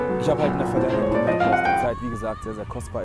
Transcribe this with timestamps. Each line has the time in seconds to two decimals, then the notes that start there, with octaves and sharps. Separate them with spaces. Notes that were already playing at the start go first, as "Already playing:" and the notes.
Already playing: C#2 B3 A4
0.09 F#3
0.26 A#2
0.43 B1
0.60 A#2
0.76 A2 C5
0.90 G#3 C5
1.02 C#5
1.11 A2 D5
1.27 F3 D#5
1.40 F5
1.44 C2
1.52 F#5
1.65 G5